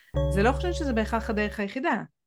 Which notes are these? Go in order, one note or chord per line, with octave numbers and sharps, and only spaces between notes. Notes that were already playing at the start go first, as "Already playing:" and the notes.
C2 D3 C#5